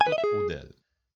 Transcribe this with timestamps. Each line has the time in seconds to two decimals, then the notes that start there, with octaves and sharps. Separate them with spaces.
0.01 G#5
0.07 B4
0.12 D#5
0.18 E5
0.24 G#4